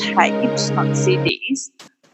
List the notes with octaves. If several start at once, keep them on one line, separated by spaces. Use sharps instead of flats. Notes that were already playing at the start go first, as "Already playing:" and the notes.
Already playing: C#3 G#3 D#4 A#4
F3 C4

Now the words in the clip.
tapes, not CDs,